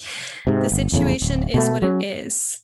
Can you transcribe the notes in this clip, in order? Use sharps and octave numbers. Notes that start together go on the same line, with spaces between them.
G#2 C3
G1
F1 E2 A2 C#3
D1
B2 A3
F#3 C#4